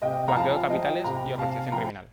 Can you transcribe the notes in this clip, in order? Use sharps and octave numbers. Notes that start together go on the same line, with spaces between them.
C3 D#5 G5
A#5
F3 F5 A5
F3 D#5 G5
C3 G5 A#5
C3 F5 A5
F3 G5 A#5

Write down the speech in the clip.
blanqueo de capitales y organización criminal.